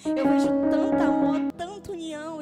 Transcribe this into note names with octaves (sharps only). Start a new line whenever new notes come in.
D#4
C#4
C#4
D#4
C#4
D#4
C#4
C#4